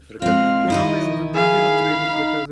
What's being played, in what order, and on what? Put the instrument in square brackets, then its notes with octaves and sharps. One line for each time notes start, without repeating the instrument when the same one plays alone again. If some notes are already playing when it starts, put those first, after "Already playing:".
[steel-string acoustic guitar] G#3 C4 [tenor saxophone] F4 [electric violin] F6
[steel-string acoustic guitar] D#3 D#4 E4 [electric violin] D#5
[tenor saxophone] G#4 [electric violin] F5 B5
[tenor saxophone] D#4